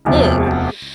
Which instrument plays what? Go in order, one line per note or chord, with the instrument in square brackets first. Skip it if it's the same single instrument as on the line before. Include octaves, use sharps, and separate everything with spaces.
[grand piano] E1 D2 C3 F3